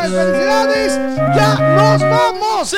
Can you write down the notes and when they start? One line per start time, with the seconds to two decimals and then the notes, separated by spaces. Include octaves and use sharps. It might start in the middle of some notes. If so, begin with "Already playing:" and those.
Already playing: F#3
0.12 C#5
0.34 C4
0.75 C4
1.17 C#3 D#5
1.28 F5
1.38 D#5
1.58 C#3 D#5
2.00 F#4 D#5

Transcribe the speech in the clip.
es, felicidades. Ya nos vamos. Sí,